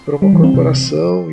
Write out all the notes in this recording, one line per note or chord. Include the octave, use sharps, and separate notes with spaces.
G3
E3
C4
C3